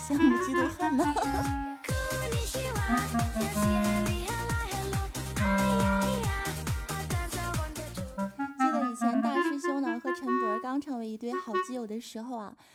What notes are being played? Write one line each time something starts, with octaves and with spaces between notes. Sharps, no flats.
E4
F4
F#4
F4
E4
D#4
D4
C#4
A#3
B3
A#3
A3
G#3
G#3
G3
F#3
G3
C#4
C4
A#3
B3
A#3
A3
A#3
F4
E4
F4
E4
F4
F#4
F#4
F#4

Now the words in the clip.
羡慕嫉妒恨呢。得以前大师兄呢和陈博刚成为一对好基友的时候啊，